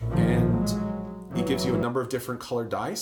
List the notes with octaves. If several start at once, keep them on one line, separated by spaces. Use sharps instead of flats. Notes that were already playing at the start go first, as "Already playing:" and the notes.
Already playing: A#1 A2
D#3 F3
F#3 G#3
A#1 G#2 E3 F#3